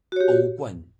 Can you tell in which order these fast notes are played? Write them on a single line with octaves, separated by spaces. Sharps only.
F#4 C#5 G4